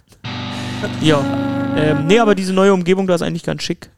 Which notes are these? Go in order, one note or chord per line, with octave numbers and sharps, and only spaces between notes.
G2 B2
C#4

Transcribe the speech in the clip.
Ja. Ähm, nee, aber diese neue Umgebung da ist eigentlich ganz schick.